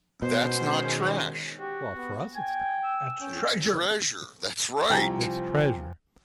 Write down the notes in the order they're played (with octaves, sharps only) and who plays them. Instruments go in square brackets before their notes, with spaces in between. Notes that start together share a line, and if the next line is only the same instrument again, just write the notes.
[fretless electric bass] B2 [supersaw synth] D#3 G#3 C#4 [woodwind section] B3 [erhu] C5
[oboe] F#4 [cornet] G4
[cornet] B3
[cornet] G5 [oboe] G#5
[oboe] E6
[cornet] C#4 [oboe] G5
[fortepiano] C2 [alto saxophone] F3 [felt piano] G5 G#5 A#5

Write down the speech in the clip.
That's not trash. Well, for us, it's not. That's It's treasure. treasure. That's right. It's treasure.